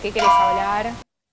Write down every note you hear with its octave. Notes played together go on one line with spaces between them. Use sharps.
F5 B5 D6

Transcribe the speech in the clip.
qué querés hablar,